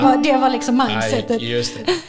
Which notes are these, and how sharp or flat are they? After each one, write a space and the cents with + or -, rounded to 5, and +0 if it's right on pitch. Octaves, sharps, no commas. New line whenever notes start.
D4 -10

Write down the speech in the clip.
var, det var liksom mindsetet. Nej, just det.